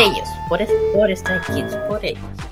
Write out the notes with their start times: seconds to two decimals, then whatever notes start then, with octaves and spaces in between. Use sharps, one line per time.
0.05 A5
0.69 A4
1.26 G#6
1.48 A1
1.72 D#5